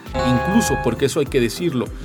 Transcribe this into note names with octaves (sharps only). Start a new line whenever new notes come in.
D2 C3 F#4 G#5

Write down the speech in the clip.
incluso, porque eso hay que decirlo,